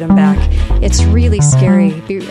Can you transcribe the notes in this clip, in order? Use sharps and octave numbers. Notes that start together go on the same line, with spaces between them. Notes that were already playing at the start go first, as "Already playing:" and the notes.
G3
D1
G1
B1
E2
D3
C3
G3